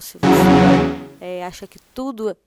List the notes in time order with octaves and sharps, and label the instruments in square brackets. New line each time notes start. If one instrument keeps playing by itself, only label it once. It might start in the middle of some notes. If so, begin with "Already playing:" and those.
[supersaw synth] E2 C#3 F#3